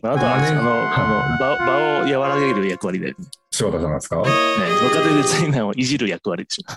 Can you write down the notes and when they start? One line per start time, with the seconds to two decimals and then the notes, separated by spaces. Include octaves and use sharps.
0.15 C4 F#4 F#5 G#5
0.58 A3 C6
1.58 F4
2.22 F4 C5 C#5
4.24 A#3 E4 C#5 D#5
4.66 A#1 G2 G4 G#4 D#5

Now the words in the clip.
あとは、あの、あの場場を和らげる役割で、ね。柴田さんですか、ね、若手デザイナーをいじる役割でしょ。